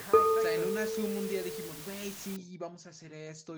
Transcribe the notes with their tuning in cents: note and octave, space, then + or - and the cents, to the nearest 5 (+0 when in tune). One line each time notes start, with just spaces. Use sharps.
A4 +15